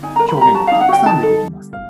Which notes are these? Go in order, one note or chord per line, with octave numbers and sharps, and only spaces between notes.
D#4 G#5
A#4 A#5
B5
G4 A#5
F#4 A5
D#4 F5
F#5
F#4 G5
D#4 A5
A4